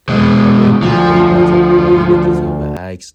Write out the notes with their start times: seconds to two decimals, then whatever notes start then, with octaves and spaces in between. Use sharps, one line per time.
0.09 B2 G#3
0.83 D2 F3